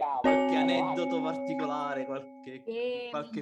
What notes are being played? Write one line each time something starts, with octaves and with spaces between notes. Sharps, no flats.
C4 C#5 G#5 C#7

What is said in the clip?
Qualche aneddoto particolare, qualche... E qualche...